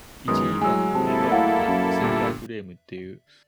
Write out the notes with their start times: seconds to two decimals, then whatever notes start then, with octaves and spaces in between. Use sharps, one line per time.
0.28 F#2 B2 D#3 G#3 D#6
0.62 A2 F#3 G#3 G#5 E6
0.95 C3 A#3 E4 A4 A5
1.32 A2 F5 F#5
1.68 F#2
2.01 G1 A#2 G3